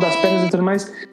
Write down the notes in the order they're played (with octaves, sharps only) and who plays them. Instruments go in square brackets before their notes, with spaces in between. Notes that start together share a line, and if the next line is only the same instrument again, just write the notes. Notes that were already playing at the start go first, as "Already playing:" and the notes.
Already playing: [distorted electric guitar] E4